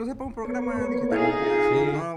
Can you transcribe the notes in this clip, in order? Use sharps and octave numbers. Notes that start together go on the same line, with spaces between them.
A#3 B3 C#5
D#4 E4 G#4 A4 F5
F4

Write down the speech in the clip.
lo sé para un programa, dije, está limpia. Sí. No,